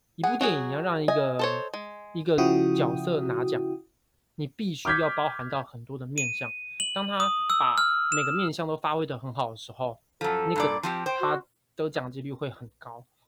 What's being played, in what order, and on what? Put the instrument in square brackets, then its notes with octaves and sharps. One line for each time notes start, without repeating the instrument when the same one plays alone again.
[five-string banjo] G#4 [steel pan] F#5
[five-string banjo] F#3 F#4 G#4
[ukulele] D#5 [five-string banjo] G#5
[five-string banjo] A4 C5 C#5
G#3
[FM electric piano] C#3 F3 E4 F#4 G5 D#6
[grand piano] D6 F6 G6 G#6 B6
[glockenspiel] D#7
F#7
D#6
E6
F6
E7
[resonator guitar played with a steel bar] F#2 F3 [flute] A4
[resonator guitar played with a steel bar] G2 A#2 D5
F3 C4 G4
[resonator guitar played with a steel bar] C5 [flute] G5
[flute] F#4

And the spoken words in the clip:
一部电影你要让一个一个角色拿奖，你必须要包含到很多的面相。当他把每个面相都发挥的很好的时候，那个他得奖几率会很高，